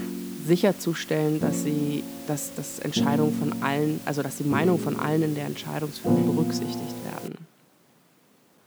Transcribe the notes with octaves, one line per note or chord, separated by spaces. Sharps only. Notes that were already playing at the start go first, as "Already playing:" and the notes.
Already playing: F#3 A#3 C#4 F4
F3 A#3 C#4
A#2 F#3 A#3 C#4
A#2 G#3 C#4 F#4
A#2 F3 B3 F4